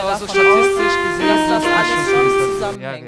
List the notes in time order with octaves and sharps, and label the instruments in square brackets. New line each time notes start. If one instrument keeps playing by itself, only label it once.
[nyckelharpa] G4
F4
D#4
F4
G4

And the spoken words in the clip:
aber davon so statistisch aus, gesehen, dass so das alles schon vieles zusammenhängt.